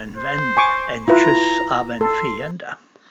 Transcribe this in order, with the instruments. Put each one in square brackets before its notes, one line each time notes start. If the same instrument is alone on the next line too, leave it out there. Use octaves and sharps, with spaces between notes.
[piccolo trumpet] C5
[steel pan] G#5 C#6 D6
[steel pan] E4 F4 B4 [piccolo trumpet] A#5
[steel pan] A4 [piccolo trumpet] C6